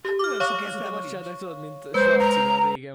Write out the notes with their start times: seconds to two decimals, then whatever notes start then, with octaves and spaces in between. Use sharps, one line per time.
0.05 G4
0.19 D6 F6
0.40 C#5 F5 C#6
1.94 G#3 B4 C5
2.20 A#5